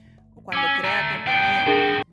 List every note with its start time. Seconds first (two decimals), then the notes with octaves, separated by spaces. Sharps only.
0.53 C#4 G#5 D6 E6
0.84 A3 D4 A#5 A6
1.27 B3 D4 G5 D7
1.67 C4 D4 F#4 G#4 A#4